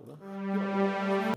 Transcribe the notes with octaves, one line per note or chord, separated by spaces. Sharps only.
G3
A3